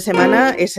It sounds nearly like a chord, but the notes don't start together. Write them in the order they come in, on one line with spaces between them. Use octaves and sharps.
A#4 F4 C4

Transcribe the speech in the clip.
semana es